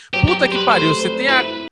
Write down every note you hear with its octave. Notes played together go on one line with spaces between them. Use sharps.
F#3 G4
G4
G3
C5
B4
A3 C5
C4
E4 B4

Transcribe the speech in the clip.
Puta que pariu, você tem a.